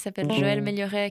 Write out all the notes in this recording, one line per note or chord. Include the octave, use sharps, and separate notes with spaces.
D3
A3
C#3